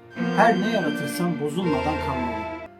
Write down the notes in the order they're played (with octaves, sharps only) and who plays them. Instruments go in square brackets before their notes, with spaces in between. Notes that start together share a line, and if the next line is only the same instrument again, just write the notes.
[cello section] F3 A#3 B3 [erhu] G6
[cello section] A#3 D4
[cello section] E2 A#4 C5 [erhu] A5
[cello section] E4